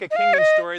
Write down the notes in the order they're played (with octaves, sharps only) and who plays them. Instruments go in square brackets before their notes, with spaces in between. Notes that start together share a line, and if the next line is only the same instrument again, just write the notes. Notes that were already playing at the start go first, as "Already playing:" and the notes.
[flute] D#5
F5
C#5
D#5